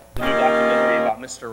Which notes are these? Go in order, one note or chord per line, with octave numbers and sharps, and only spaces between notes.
D#3 A#3 C#4 F4 G4 D#5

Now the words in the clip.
the new documentary about Mr.